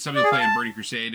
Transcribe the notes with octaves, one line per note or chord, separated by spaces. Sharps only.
D5
G#4
F5
A5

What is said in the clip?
some people play in Burning Crusade,